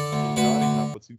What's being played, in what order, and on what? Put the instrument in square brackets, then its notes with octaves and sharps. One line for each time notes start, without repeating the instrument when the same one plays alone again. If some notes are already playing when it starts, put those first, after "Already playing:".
Already playing: [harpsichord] D3 A4 D5
D2
D2 F#4 B4
D3